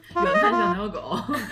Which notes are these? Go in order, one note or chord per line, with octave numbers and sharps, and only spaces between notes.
F4
C#5
D#5
G#4
F4